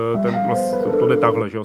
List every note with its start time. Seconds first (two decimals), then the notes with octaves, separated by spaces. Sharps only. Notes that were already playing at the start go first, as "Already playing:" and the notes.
0.14 G3 E5
0.34 F5
0.54 B3 C5
0.72 B4
0.80 A#4
0.87 A4
0.92 D4 A#4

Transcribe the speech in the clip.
Ten, vlastně, to, to jde takhle, že jo?